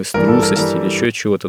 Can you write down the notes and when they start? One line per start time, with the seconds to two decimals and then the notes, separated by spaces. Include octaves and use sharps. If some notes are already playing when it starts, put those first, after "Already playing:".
0.14 G2 E3 G3 A#4
0.28 A4
0.42 A#4
0.56 E3 G3 A#4